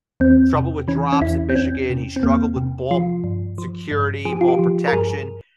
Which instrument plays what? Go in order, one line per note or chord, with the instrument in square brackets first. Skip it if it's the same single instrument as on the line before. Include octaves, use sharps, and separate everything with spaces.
[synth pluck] E2 C4
C3
E3 C#4
C#4
E2 E4
C4
E2 C#4
C3
C4
E2 A#3
C3
F3 F4
G2
F3
G2
F3 G#4
G4
F4
G4
F3
A#4
G2 G#4